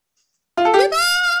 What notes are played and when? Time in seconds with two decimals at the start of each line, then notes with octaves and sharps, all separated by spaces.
0.57 F4
0.65 A4
0.74 G4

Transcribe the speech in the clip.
接单。